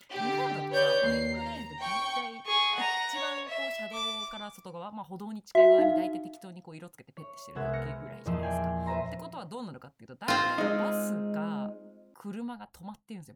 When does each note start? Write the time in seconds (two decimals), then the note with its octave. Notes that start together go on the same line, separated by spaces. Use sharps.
0.11 D3 G4
0.70 B4 C#5 D5 G6
1.02 D#2 C7
1.34 A#5
1.80 G5 C#6
2.46 G#4 C#6
2.75 F#5 A#5
3.15 C#5
3.48 E5
3.92 D6
5.55 F#4 E5
5.78 D#4 F5
7.17 C#5
7.55 C2 G#3 B3 F#5 E6 G#6
7.73 F6 A#6 C#7
8.26 E2 A#2 F3 D#5 C6 E6
8.43 D5 G5 G#5
8.86 B4 C5 E5 A#5 C6
10.28 C4 F4
10.58 G#3 D#4